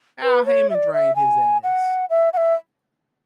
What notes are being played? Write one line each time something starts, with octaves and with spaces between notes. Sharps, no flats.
B4
C#5
E5
D5
E5
G#5
F#5
E5
F#5
E5